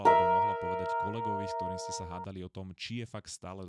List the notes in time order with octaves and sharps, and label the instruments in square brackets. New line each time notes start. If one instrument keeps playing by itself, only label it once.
[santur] A#4 E5